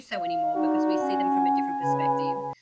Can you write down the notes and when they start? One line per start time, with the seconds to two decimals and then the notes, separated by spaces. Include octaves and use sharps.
0.12 F5
0.55 D#4 F#4 D5
1.01 C#4 G#5
1.82 C#3 B4